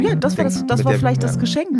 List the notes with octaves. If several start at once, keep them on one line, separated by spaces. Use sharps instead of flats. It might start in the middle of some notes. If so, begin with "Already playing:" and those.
Already playing: C4
D#3
F#3
F#3
C4
C3
C3
C3
A#3
F3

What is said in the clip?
Ja, das war, das, das war der, vielleicht ja. das Geschenk.